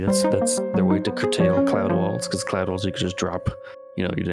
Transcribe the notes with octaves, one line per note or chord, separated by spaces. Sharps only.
G3 C5
D#4
A#3
G3
F#3
D#4
B3
G#4
F3 C#5
C#4
A#3
F3